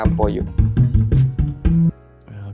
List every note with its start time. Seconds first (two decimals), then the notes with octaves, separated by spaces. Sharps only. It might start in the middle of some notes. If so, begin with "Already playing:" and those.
0.05 E3
0.23 E3
0.40 F#2
0.58 A2
0.77 B2
0.94 A2
1.12 C3
1.39 D3
1.65 E3